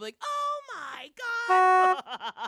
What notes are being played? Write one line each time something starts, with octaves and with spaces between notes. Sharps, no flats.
F#4